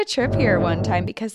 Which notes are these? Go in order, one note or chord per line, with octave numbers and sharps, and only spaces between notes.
G1 A2